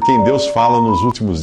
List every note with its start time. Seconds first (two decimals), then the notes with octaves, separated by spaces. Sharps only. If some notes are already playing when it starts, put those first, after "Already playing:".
0.02 A#5
0.19 D5
0.57 A#5
0.88 B5